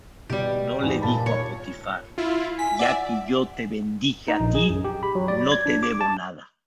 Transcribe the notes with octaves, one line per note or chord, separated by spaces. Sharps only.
B2 G3 G4
E2 G#2
A#2 A5 B5
C#5
E4 F4
G#5 B6
D5 E5 F#5
D#4
A#1
G#4
F#2
G4
B5
F#3
D5
G#6
D4
D6
A5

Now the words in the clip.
no le dijo a Potifar, ya que yo te bendije a ti, no te debo nada.